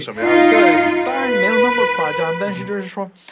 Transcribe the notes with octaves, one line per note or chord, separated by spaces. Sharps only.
D#4 F4
B4